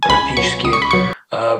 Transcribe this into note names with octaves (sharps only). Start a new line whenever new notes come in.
G#5
C#2 B5
B2 F#3 C#6
C#2 D#6
C#6
B5
B2 F#3 C#6